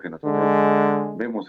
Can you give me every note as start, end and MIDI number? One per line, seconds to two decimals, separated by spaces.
0.24 1.19 50
0.24 1.19 56